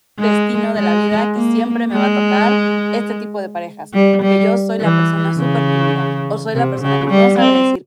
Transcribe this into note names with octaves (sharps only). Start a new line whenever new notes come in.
G#3
G#3
A#3
G#3
G3
G3
E3
C#3
C3
C#3
G3
C4